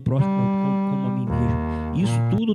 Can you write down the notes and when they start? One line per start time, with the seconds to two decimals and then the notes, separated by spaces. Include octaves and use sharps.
0.19 G3
1.28 D#2
2.01 A#2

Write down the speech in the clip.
próximo como, como a mim mesmo. Isso tudo